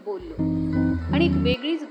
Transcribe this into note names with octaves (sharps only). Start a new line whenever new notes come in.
G#1
F#2 E3 C4 D#4
G#1
F#2 E3 C4 D#4
E2
D#3 F#3 C#4
E2